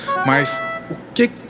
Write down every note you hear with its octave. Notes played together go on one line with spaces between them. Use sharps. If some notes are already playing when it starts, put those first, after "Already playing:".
C#5
F#4
G5
A#4
E5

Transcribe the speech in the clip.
mas o que,